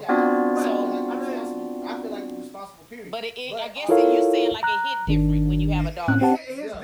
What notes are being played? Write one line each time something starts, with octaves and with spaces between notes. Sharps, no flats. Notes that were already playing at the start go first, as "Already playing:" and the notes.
B3 C4 D4 F4 F#4 D5
E4 F4 A4 A#4 C#5 F5
A#5 F#6
G#1 D#3 D4
A2 C4 C#4 F#6
C4 G4 F#5 A5